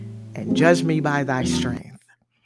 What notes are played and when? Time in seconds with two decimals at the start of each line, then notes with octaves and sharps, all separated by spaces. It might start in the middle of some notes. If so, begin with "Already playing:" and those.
Already playing: A2 G3
0.46 F3 G#3 C4
1.40 E2 C#3 F#3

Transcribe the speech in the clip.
and judge me by thy strength.